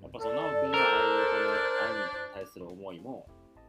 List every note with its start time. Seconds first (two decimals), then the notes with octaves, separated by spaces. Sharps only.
0.21 A4 D5
0.74 D4 A#4 C5